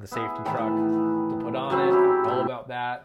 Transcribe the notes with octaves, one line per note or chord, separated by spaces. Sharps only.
B3 E4 G#4
A2 D#3 E3
F#2 F#3 C4 B5
D#4 E4 G4 G#4
A2 E4